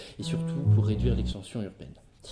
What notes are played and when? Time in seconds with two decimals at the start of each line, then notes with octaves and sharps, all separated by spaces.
0.22 E3
0.64 G#2
0.96 B1